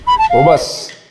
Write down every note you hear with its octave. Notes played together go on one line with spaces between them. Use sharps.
B5
A5
F5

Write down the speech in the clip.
वो बस